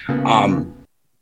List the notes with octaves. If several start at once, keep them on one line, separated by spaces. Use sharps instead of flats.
C#3 A#3 B3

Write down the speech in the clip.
Um,